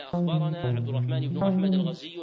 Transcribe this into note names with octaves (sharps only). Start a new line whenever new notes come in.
F3
E3
D#3
B2
A#2
B2
C3
F3
G3
F#3
G3
F#3
E3